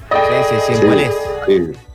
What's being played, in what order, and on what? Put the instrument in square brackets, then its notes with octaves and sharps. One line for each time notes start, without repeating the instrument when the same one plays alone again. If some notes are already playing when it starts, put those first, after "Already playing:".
[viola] G#4 [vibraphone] A4 B5 [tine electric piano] D5 D6 [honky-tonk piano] D#5 G5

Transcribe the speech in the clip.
Sí, sí, sí, ¿en Sí. cuál es? Eh,